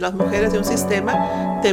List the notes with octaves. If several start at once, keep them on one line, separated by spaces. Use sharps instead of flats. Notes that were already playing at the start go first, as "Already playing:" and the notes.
F#2 B4 D5
C#3 F#3 B3 D5 F#5
A5
F#2 E5 G#5